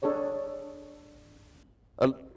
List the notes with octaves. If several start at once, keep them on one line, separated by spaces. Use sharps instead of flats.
D4 G#4 A4 C#5 D5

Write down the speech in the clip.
A